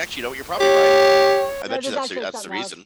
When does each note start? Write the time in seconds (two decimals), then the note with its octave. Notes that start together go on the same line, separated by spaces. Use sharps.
0.60 G4 C#5